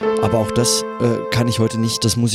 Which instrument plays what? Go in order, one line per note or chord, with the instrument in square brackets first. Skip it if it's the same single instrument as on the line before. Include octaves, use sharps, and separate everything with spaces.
[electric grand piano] A3 A4 [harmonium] C5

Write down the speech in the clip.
Aber auch das äh, kann ich heute nicht, das muss